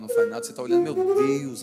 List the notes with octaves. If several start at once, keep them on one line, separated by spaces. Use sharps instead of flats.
B4
A#4
F4
F#4
G4
G#4